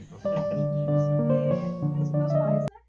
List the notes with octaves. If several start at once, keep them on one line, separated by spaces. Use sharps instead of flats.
G3 D5
D3
D3 D5
A#3
C5
F3 C#5
D3
D3 D5
E5
D#5
G#3